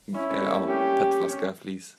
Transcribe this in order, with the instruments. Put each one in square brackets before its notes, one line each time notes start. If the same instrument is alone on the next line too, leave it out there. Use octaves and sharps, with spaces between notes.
[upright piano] C#4 [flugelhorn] E4
[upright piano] A3 C#4
G3 A#3
[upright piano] A3 C#4 [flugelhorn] G4
[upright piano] C#4